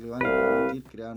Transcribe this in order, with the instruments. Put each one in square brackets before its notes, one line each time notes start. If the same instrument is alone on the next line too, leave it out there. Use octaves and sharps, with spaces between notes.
[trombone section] C2 [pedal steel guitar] B4 F5